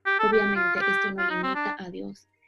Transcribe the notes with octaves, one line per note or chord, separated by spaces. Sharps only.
G4
A4
G4
F4
F4
G4
F4
D#4
C4
D4